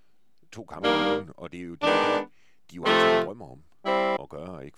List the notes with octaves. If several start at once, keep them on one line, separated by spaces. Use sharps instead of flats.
G2 D#3 G3 A#3 D#4
D#3 G#3 B3 D4
C3 F3 A3
G3 C4 E4